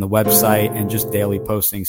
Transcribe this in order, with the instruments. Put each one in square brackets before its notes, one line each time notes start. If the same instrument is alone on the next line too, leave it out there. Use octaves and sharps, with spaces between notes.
[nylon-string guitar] A2 C3 G#3 F4 G4 A4